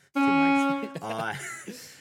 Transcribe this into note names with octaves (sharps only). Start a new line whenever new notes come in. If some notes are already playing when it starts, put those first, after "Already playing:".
C#4